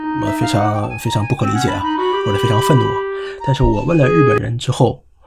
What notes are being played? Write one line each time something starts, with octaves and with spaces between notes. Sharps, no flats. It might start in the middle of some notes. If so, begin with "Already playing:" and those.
Already playing: D#4
E5
F5
F#5
G5
A5
G#5
A#5
G#5
G5
C4
C#4 F#5
D4 B5
D#4 B5
F#4 B5
G4
A#5
A#5
A5
G#5
G#4